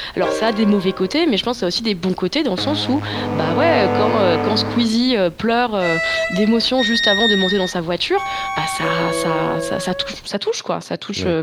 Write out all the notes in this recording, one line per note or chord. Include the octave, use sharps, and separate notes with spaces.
D#4 G4 A#4 C5 C#5
G#2
D3 B3
E5
A#6
G5 C#6
E3 C#5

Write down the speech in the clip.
Alors ça a des mauvais côtés, mais je pense que ça a aussi des bons côtés dans le sens où, bah ouais, quand, quand Squeezie pleure d'émotion juste avant de monter dans sa voiture, bah ça, ça, ça, ça touche, ça touche quoi, ça touche oui.